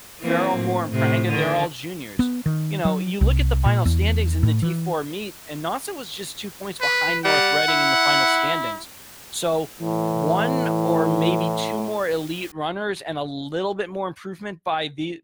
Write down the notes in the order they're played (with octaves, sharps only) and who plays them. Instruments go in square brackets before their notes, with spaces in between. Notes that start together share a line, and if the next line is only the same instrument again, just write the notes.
[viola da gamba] E3 A#3 C4
A2
A2 C3
D3 D#3 D4
[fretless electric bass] B3
D#3
F#3
C2
A#2
E2
A2
E3
[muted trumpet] B4
[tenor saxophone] G3 [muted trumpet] F#5
[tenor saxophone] E4
[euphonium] A2 [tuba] E3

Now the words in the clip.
Farrell, Moore, and Pranga. They're all juniors. You know, you look at the final standings in the D4 meet, and Nauset was just two points behind North Reading in the final standings. So one or maybe two more elite runners and a little bit more improvement by the